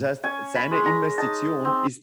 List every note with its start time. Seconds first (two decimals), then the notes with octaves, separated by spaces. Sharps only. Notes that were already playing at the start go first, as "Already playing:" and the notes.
0.24 C#4 G#5
0.55 B5
0.71 G#3
0.86 A#5
1.18 D#4 A5
1.65 C4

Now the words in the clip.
hm. heißt, seine Investition ist